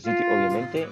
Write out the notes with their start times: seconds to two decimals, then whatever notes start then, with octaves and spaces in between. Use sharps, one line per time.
0.06 F4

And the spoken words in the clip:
City, obviamente,